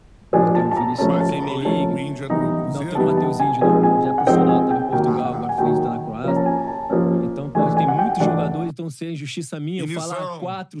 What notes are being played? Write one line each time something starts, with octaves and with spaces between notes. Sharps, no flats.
F3 A3 D4 G#5
A5
A5
A#5
F3 A3 C#4 A5
A5
A#5
F3 A3 C#4 A5
E3 G3 B3 D#4 A#5
E3 G3 B3 D#4 A5
A5
G#5
F3 G#3 C4 D#4 G#5
G#5
G#5
F#5
F3 G#3 C4 D#4 G5
G#5
G5
D#3 F#3 A#3 G5
F#5
G#5
D#3 F#3 A#3 G5
F3 A#3 C#4 A#5
A5
G#5
A5
F3 A#3 C#4
E3 A3 D4 G#5
G#5
F#5
G5
E3 A3 D4 F#5